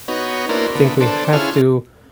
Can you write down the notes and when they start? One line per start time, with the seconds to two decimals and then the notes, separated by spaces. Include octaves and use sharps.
0.08 B3 D#4 F#4 C#5
0.49 A#3 D4 E4 A#4 C5
0.75 D3 B3
1.01 D4 A4 C5
1.33 C#4 E4 F4 G#4 F6